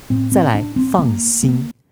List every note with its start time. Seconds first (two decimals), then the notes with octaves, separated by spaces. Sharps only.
0.10 A2 C4
0.32 C4
0.55 D4
0.76 C4
0.99 A#3
1.43 A#3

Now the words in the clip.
再来放心，